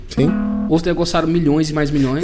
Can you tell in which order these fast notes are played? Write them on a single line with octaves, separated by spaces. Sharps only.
A#3 B3 G#3